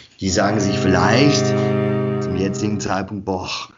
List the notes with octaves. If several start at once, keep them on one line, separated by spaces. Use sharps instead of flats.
G#2 C3